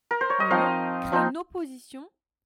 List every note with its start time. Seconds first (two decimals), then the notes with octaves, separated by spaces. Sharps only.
0.11 A#4
0.21 C5
0.30 C#5
0.40 D#5
0.50 F3 C4 D#4 F5
1.12 F3 C4 D#4